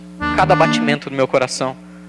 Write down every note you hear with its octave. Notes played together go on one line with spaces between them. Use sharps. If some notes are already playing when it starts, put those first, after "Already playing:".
D#2 D4
D#3
D4
A#3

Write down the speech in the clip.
cada batimento do meu coração.